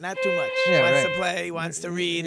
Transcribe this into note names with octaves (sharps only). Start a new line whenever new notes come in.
C5
C5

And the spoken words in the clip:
Not too much. Yeah, wants right. to play, wants to read.